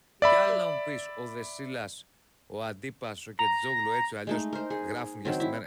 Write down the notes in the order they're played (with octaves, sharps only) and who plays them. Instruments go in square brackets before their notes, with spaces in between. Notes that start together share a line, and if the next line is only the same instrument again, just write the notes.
[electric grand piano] D5 E5 B5
[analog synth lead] A#5
[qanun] G#3 A3 D#4
A#4 C5
G#4
D#3 F#3 C4
E4